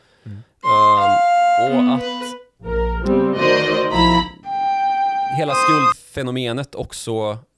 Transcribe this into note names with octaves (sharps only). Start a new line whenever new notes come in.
C6
F5
B3
B4
A#1 A#4
C#3 G3 B3 C4
D#3 A3 F#4 C5 D5 D#5
B1 F3 E4 A#5 B5 B6
G5
C5 D#6